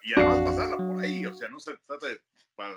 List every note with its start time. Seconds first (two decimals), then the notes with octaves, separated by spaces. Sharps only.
0.17 A1 F2 D4 F#4 F5
0.79 F#3